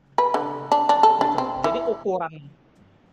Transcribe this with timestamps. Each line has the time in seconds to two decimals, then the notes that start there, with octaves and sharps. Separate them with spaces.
0.18 B4
0.34 D3
0.72 D4
0.89 D4
1.03 A4
1.21 D4
1.38 C4
1.64 E3